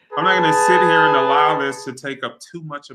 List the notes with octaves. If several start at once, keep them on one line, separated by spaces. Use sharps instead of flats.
G#4 B4 A5